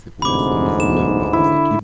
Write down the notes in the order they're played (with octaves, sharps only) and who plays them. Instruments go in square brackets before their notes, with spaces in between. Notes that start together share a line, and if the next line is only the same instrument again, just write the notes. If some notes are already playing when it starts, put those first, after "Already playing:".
[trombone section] A1 D2 G#2 [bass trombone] C3 [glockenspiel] B5 D6
[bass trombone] B1 [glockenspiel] E7
[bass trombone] D3 [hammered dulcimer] E4